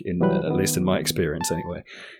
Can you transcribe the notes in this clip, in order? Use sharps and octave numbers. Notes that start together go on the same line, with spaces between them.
C2 E3 F#3 G3 B4 F#6
D#3 B3
A5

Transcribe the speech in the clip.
In at least in my experience, anyway.